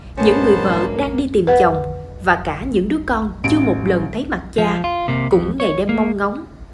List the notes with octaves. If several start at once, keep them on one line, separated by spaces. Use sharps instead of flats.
G#2 B2 A#3 B3 C#4 D4 C5 A5
B4 F#5
A1 D7
F3
F4
C3 A#3
F2
C#5
A#3